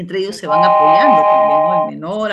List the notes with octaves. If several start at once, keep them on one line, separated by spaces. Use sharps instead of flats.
D#5 G5 G#5 C6